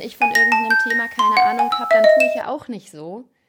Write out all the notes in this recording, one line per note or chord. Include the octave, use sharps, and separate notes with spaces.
G#5
A#6
A5
G6
A#6
C6
F#5
G#5
E6
E5
D#5
E7